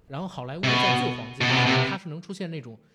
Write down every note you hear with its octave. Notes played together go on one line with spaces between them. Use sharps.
C3
B2
B2
C3
B2
C3